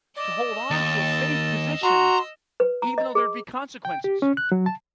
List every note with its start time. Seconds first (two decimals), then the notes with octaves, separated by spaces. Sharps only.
0.16 D5 D#5 E6
0.70 D#2 A6
1.83 F#4 A#5 C6
2.60 B4
2.82 A#5
2.98 D#5
3.15 G#4
3.85 G5
4.04 G4
4.22 C#4
4.37 F#6
4.52 F#3
4.66 A5